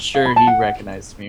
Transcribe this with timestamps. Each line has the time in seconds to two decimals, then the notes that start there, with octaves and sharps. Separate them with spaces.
0.15 F5
0.25 B5
0.36 A5
0.47 F#5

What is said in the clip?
sure he recognized me